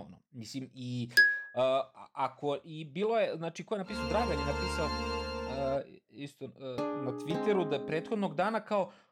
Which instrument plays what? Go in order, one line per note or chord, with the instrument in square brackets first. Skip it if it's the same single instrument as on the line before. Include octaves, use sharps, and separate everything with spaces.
[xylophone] G#6
[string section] D2 A#3 C5 A5 F6
[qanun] D4 G#4
G#3 C4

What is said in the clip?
ono. Mislim i uh, ako i bilo je, znači ko je napisao, Dragan je napisao uh, isto uh, na Twitteru da prethodnog dana kao